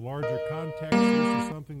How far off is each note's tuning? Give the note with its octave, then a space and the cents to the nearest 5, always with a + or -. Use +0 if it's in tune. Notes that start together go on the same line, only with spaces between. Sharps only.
A#4 +10 D#5 +0
G3 +20 A#3 +15